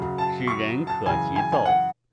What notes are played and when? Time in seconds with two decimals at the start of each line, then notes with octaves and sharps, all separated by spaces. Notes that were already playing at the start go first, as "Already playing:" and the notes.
Already playing: F#2 C#3 F#3
0.18 A5
0.47 C#6
0.87 A5
1.06 F#2 C#3 E3 G#5
1.36 G#5
1.52 G#5
1.65 F#5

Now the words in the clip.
使人可其奏。